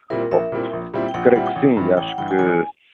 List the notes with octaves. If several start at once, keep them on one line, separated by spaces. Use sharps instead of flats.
A#2 G3 C4 E4 A#4
A#1 E5
A#2 G3 C4 E4
A#1
A#2 G3 C4 E4
G5
A#1 F#5
G5
A#2 G3 C4 E4 F#5
G5
A1
G2 E3
A1 G5
F#5
G2 E3 G5
G#5
A1 G#5